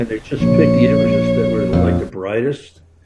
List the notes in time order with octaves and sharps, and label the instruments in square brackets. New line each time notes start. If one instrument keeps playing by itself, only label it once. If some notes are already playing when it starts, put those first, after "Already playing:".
[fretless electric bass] A#1 [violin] C#5
[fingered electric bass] F2